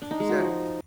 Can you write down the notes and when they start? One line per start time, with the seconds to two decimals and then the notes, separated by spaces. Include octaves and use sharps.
0.02 D4
0.11 D#4
0.20 G#3
0.29 F#4
0.38 F3